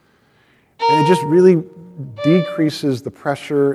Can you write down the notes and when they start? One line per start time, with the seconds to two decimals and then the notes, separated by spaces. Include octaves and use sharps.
0.80 A#4
2.18 D5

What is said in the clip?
And it just really decreases the pressure.